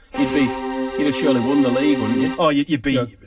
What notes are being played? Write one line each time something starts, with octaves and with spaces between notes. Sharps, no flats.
C4 G4 A#5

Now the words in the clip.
You'd be, you'd have surely won the league, wouldn't you? oh, you, you'd be Yeah.